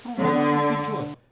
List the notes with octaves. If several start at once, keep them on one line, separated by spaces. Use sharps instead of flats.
D3